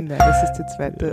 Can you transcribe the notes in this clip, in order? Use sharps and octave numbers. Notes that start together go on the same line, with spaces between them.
C2 F5